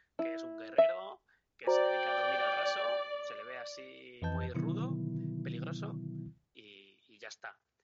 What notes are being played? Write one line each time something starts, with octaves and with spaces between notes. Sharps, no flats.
E4
E5
F#4 C5 D5 G5 A#5
F2 E3 B4 D#5 A5 G6
B2 D3 D#3 F#3 B3 E4